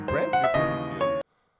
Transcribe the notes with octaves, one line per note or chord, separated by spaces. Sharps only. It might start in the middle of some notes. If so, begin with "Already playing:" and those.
Already playing: G#2 D#3 F#3
C5
F#5
E5
D#2 C#3 E3 D#5
C#5